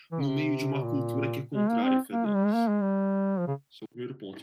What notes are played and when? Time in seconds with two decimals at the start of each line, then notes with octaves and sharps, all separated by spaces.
0.12 E3
0.21 C#3
0.28 C3
0.85 A#2
1.55 G#3
1.70 A#3
1.83 C4
2.12 A#3
2.26 G#3
2.35 G3
2.45 G#3
2.54 A#3
2.68 G#3
2.82 G3
3.39 F3
3.47 C#3